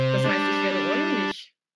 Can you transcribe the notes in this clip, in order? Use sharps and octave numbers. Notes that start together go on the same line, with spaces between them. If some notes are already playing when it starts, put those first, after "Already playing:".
Already playing: C3 C5
G3 D4
D4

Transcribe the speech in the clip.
Das heißt, ich werde räumlich